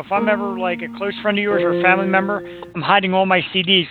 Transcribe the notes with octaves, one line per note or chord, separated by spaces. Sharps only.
A#3
F3